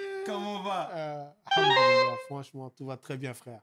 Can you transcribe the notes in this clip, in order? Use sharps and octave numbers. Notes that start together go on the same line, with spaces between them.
G5
G4
G#5
A#5
C5